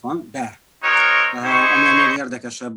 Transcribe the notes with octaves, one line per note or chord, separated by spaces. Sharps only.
C4 D#4 F#4 A#4 C#5
D#4 E4 G#4 C5 C#6